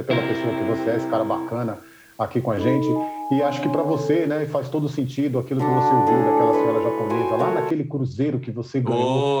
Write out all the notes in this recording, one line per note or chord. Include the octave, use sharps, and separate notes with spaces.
C3 E4 A#4
D#4 A4 D#5 B5
G#5
C4 D4 C#5 G#5 C6
G#4 A4
D3 F#3 D4
A2 G#4 A4
B4 C#5 C6
F#4 C5 G5 G#5
A3 F#4 A#4 C#5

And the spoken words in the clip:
é pela pessoa que você é, esse cara bacana aqui com a gente. E acho que para você, né, faz todo sentido aquilo que você ouviu daquela senhora japonesa lá naquele cruzeiro que você ganhou.